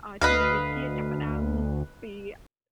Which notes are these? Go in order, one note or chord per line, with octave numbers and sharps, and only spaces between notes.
D2 B4 D#5 F5